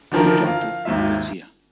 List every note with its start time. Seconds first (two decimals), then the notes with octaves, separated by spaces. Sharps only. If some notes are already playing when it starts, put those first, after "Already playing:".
0.12 D3 D#3 F3 E4 A#4
0.47 F5
0.85 G#1 D#2 G#2 F4 E5